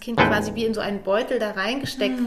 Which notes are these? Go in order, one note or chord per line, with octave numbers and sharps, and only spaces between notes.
A1 D#2 G#3 A4 B4 G5